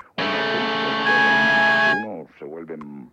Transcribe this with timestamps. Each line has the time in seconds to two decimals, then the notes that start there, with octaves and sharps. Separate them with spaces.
0.19 C#3 A3
1.06 G#5